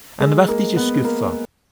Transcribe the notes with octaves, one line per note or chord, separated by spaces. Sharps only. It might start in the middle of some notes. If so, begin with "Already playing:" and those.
G#3
A#3
B3
A#3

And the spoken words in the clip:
En vert ikke skuffa